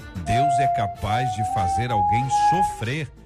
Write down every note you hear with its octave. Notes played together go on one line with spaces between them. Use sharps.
F5
F#5
G5
G#5
G#5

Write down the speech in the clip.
Deus é capaz de fazer alguém sofrer?